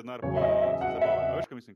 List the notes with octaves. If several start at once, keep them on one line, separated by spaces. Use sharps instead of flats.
E2 C#3 F#3 C#5
E5
D#5
E5
F#5
E5